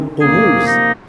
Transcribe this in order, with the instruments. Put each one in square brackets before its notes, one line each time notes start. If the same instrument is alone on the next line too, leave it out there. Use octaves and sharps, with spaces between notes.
[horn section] C3 F3 A#3 [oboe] G#4
[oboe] D#4